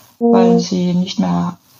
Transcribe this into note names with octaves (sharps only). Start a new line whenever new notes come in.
A#3